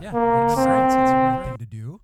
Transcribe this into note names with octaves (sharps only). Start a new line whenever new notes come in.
A#3
C4